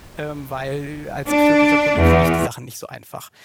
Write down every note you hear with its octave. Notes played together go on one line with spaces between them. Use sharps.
D4
E2